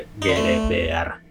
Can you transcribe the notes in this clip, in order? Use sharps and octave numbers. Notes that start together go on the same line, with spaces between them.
D#4
D3
A3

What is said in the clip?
GDPR,